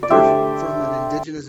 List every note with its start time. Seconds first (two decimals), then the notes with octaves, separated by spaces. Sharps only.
0.03 D5
0.10 D3 A3 E4 G4 C5 E5